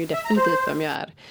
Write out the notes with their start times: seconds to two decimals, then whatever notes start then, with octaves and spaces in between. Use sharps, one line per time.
0.13 E5
0.25 A#5
0.37 C5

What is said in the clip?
ju definitivt vem jag är.